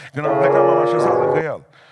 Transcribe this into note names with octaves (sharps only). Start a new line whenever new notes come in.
A2 C#3
A#2
D#2 G#2 B2